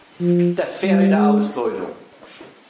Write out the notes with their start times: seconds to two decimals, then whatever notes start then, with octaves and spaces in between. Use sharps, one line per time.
0.20 F3
0.85 G3
1.16 G#3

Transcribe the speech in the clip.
der Sphäre der Ausbeutung